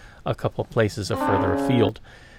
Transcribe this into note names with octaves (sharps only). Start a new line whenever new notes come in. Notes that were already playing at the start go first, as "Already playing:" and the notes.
C4
D4
C#3